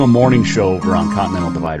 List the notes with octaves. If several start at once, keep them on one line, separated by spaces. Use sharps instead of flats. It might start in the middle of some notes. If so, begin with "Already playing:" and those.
Already playing: C6 D#6
D#3 G3 C#4
D#3 G#3 C#4 A#5 C#6
C6 D#6
A#5 C#6
C6 D#6
A#5 C#6
F3 C4 C6 D#6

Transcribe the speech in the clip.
a morning show over on Continental Divide